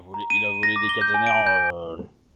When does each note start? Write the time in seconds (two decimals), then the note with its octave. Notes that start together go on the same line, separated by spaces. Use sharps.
0.14 A#5
0.30 D#7
0.63 A#6
0.76 D6
0.89 G7
1.01 G6
1.14 G#5
1.26 D7
1.47 G6